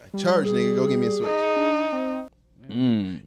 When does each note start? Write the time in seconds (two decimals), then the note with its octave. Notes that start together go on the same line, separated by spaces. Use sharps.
0.14 G3
0.44 G#4
1.25 D#4
1.56 D4
1.92 C4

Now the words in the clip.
At church, nigga, go give me a switch, Mm.